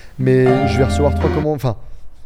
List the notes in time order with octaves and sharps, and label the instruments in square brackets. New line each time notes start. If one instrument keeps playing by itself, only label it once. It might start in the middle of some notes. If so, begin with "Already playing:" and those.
[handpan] G3
[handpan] D3 G#3 C4 [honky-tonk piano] G4 D5 F5
[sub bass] E2
[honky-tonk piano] G#2 F3 F#3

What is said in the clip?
mais je vais recevoir trois commentaires, enfin,